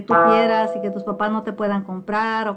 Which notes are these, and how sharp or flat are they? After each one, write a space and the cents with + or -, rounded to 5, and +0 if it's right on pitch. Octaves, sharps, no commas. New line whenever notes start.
E3 +25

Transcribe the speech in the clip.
tú quieras y que tus papás no te puedan comprar o